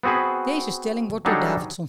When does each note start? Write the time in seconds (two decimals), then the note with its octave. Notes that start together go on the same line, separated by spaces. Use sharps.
0.03 B3 C4 F#4 G#4 B4
1.25 F#3 G3 D4 D#4 G#4 A4